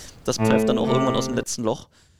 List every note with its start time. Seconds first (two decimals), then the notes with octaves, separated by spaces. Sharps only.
0.39 A2
0.84 C3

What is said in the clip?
Das pfeift dann auch irgendwann aus dem letzten Loch.